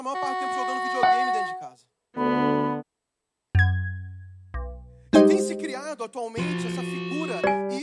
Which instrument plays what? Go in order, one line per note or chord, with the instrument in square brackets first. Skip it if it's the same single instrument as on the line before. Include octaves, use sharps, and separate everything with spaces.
[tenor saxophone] F#4
[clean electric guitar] F#5
[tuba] D2 [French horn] D3 [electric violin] B3 [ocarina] B5
[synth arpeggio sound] F#2 G#6
B1
G3 G#3 D#4 G4 C5 D#5
[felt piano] F3 [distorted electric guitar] F#4 C6
[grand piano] G3 [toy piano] D5 G#5